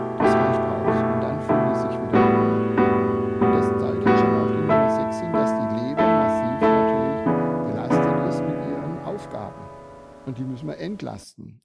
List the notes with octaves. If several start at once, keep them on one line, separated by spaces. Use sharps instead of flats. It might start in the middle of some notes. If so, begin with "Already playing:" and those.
Already playing: B2 A3 E4 G4
B2 A3 E4 G4
B2 A3 E4 G4
B2 A3 E4 G4
A2 G3 B3 F#4
A2 G3 B3 F#4
A2 G3 B3 F#4
A2 G3 B3 F#4
A3 E4 A4 E5
A3 E4 A4 E5
A3 E4 A4 E5
A3 E4 A4 E5
C#3 E3 B3 D4
C#3 E3 B3 D4